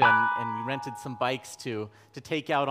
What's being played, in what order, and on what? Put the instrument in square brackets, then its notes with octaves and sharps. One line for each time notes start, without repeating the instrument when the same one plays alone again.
[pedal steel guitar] G#5 A#5 B5 D6 F#6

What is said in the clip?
and, and we rented some bikes to, to take out